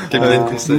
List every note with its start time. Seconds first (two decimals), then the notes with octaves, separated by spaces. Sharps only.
0.11 A#2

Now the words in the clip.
Cabinet de Euh, conseil.